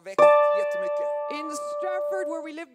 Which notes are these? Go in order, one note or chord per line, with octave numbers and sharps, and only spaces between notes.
D5 A5